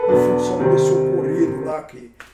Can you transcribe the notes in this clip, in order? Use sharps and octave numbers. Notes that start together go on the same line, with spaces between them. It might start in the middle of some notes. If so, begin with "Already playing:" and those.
Already playing: A4 B4
E2 B2 F#3 B3 D4
C3 D#3 G3 C4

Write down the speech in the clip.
Em função desse ocorrido lá que